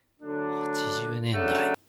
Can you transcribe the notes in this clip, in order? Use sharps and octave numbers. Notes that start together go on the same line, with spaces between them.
D3 F#3 A3 D4
C#3 F#3 A3 D4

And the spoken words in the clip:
80年代。